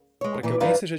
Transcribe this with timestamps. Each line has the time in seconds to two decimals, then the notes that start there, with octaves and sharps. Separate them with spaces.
0.21 G#3 C#5
0.43 A#2 E3 B4
0.60 G2 E3 D#4 B4 D5 F5